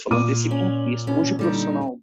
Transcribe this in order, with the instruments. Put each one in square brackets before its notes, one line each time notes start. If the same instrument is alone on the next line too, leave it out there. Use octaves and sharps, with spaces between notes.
[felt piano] A#2 D6 D#7
[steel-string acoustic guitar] C#4
B2 C#4
D3 G3 D#4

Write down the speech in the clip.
falando desse contexto. Hoje o profissional